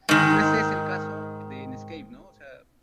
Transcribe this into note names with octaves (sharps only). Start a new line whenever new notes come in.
G#2 D#3